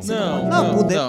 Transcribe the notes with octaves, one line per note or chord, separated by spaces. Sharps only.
F3 G3 A3 C#4
F#3 A#4 F#5
B2 E4 G4 E5
G#3 A#3 F4 G#4 F5
A3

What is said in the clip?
Não, Não, poder não.